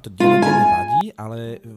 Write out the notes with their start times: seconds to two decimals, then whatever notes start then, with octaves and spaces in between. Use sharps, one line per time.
0.20 F4
0.42 G#5